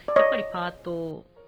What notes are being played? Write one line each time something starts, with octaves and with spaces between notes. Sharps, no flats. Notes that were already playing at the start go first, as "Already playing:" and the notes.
D5
C#5 D#5